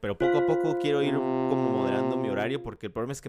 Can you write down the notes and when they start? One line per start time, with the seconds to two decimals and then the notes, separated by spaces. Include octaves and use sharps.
0.21 F4 C5 F5
1.04 C3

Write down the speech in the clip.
Pero poco a poco quiero ir como moderando mi horario porque el problema es que